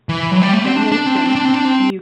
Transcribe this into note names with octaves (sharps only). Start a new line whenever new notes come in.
E3
F#3
G3
A3
C4
D4
D4
C4
D4
C4
D4
C4
D4
C4